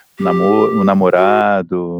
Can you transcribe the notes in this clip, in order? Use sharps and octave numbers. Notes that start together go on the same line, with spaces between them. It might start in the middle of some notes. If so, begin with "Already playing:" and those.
G4
F#4